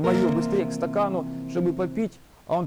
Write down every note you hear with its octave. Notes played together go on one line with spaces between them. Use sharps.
C3 E3 F3 A#3 A#4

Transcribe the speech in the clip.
мое быстрее к стакану, чтобы попить. А он